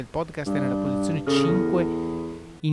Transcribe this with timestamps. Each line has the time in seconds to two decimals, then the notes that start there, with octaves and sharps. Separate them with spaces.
0.47 G2
1.27 C#3 G4 A4 F6
1.47 E2 A4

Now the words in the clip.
il podcast è nella posizione 5 in